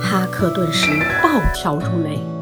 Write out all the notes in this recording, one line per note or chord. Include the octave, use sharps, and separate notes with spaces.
D7
B6
A6
G#6
B5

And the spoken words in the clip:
哈克顿时暴跳如雷，